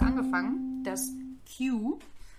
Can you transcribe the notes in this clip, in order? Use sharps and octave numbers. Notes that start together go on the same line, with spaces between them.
C4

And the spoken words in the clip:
angefangen, dass Q